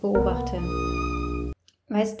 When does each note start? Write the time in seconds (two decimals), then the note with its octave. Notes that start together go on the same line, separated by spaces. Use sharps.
0.15 C2 A#3 B3 A#4
0.61 A#1 D#6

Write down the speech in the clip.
beobachte. Weißt